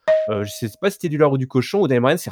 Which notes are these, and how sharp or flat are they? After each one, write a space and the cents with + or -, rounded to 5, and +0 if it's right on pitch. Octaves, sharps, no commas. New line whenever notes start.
D#5 +15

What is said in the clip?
je ne sais pas si c'était du lard ou du cochon, où Daniel Bryan s'est